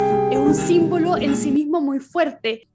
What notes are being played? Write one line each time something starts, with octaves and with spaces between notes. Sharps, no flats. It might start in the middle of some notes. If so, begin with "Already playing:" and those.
Already playing: C3 G3 G#4 G5
C3 G3
G#4
C3 D#3 G3 G4
C3 D#3 G3
A#2 G#3 G#4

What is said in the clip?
Es un símbolo en sí mismo muy fuerte.